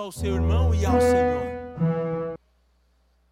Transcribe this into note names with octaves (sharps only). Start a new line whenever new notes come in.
E2
B3
E3